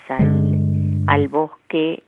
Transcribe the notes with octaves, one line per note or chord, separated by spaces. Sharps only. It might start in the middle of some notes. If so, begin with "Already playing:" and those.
G2 D3 G#3